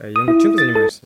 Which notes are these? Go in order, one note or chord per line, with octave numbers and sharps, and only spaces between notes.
D#6
E4
A6
A4